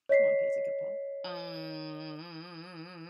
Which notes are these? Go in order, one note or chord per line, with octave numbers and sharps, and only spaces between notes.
C#5 D#5 B6 C7